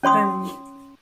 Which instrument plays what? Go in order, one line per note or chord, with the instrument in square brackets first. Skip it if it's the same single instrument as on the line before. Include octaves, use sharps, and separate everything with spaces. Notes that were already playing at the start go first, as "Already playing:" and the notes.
[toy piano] C#4 C#5 C6 D#6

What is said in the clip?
then